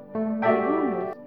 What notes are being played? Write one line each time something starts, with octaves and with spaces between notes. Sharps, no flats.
A3
F#4 G4 A4 D5 E5 G5